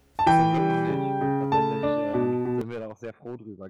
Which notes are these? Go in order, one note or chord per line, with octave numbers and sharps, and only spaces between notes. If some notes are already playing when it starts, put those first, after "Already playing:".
A5
E3 G5
G3
C#3
C#3
A3 A5
D4
B2
B2